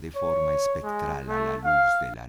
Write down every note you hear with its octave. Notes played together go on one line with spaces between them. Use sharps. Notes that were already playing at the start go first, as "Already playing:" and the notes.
C#5
G#3
A3
F5